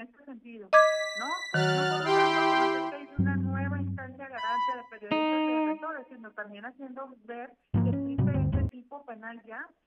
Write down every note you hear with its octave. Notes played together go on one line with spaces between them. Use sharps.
D#5 D6 G#6 B6
D#3 F#3 F6 F#6 A6
E4 G4 G5 C6
G2 F#3 C4
B5
D#4
G#2 F3 A#3
C#4
G#2 C3 F#3 G3
D2 G2 C4
F#1 D#2 G#2 C4